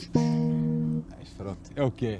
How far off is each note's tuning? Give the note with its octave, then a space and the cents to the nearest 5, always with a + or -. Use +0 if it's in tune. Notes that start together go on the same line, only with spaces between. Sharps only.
D#3 +30 A#3 +20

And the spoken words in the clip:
pronto, é o que é.